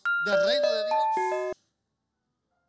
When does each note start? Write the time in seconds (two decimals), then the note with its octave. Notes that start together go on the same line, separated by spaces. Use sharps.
0.05 F6
0.33 D5
0.64 D#5
0.91 A5
1.17 F#4
1.32 D#5